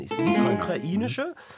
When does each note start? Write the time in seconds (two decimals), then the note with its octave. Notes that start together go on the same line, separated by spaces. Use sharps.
0.11 A4
0.19 E4
0.27 F4
0.34 G#3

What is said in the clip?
ist, wie Ukraine. die ukrainische,